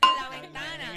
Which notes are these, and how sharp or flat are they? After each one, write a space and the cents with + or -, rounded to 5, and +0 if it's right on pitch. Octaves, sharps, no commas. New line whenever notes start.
C6 -5